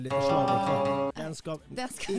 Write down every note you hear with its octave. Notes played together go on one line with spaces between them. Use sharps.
C#3
G3
G3
C#3
C#3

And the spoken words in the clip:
det är schlagerkväll. Den ska, Den ska, in.